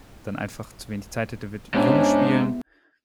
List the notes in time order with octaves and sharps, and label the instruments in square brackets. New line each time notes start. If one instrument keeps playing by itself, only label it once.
[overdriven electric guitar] G#2 [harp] B3 E4 G4 [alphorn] C#4 [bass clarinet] D4